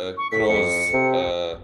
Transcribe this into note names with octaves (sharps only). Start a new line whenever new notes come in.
C#6
A2 B6
F2 C#7
C3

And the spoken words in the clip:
kroz uh,